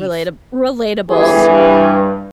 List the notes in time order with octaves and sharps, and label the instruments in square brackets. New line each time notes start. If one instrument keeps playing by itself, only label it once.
[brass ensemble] G1 G4 G#4 [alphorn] E3
[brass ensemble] G2